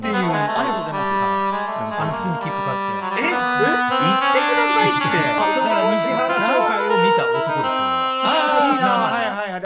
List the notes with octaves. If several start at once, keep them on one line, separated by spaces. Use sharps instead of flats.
C4
B3
A3
G#3
A3
A3
G3
G#3
A3
G#3
A3
A#3
G3
F#3
G3
A#3
B3
C4
C#4
D4
C#4
D4
D#4
D#4
E4
F4
A4
B4
A#4
A#4
E4
D#4
C4
C4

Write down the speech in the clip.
っていうあありがとうございます。はい。ライムスターあの普通に切符買って。え？え？言ってくださいって。だから西原商会を見た男です俺は。あいいなはいはいはい。